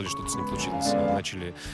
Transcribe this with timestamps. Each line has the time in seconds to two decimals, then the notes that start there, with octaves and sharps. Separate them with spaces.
0.06 C#3 C#6
0.25 C#6
0.32 G#3 B3 B5
0.59 F#2 G#5
0.72 F5
0.85 D3 G#3 B3 D5
0.98 F5